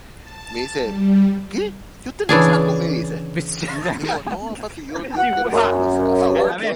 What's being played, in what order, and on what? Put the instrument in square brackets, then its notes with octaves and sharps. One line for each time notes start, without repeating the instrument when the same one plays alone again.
[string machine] A5
G3
[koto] C#3 E3 D4 G#4
[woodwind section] F#5
F#2
G2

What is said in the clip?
me dice, ¿qué? Yo te lo saco, me dice. Digo, no, papi, yo, yo Sí, quiero que me lo saque. Aguanta.